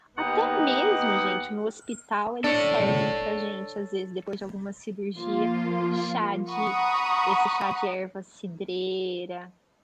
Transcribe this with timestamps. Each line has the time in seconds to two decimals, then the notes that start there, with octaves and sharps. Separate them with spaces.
0.17 D#2 B3 D#4 G4 F#5
2.44 D4 A4 C#5
5.16 F3 A#3 F4
6.51 F#5 A#5 B5 C#6 D#6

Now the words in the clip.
Até mesmo, gente, no hospital eles servem pra gente, às vezes, depois de alguma cirurgia, chá de esse chá de erva cidreira,